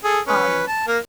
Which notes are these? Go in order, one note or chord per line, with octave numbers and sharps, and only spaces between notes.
G#4 A4
C#4 B4
A5
A#3 A#4